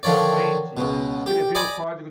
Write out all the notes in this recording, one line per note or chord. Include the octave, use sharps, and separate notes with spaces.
D3 D#3 F3 C#5 D5
C#2 B2
G4
D5 D#5 G#5 B5 D6